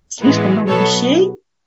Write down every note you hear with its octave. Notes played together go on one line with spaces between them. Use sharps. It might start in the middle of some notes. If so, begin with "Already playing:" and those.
A2 E3 G#3 B3
B2 F#3 B3 A4 C#5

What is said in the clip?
слишком много вещей,